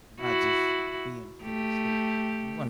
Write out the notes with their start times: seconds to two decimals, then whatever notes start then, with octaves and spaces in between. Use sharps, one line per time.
0.21 E4 F#4
1.43 A3 G4